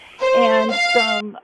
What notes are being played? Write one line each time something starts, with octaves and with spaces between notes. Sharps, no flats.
C5
F5